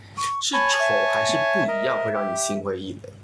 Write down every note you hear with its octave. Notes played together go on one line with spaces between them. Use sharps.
C#6
C#5 G#5 A5 B5
E5
A#4 D#5
G4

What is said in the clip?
是丑还是不一样会让你心灰意冷？